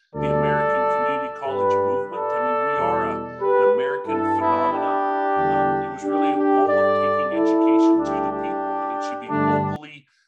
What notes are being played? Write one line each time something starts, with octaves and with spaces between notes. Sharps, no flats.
D2 D3 G3 A4 D5
G2 G3 G4 B4
A4 D5
E2 B2 G3
G4 B4
G2 G3 E4 A4
B3 E4
D4 G4
E2 D3 G3
D4 G4
D4 G4
G2 G3 A4 D5
E4 A4
D2 D3 G3 D4 G4
D4 G4
G2 D3 G3 A3 D4